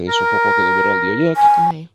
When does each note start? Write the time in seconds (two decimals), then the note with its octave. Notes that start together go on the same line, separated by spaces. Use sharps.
0.08 A#4
1.36 G#5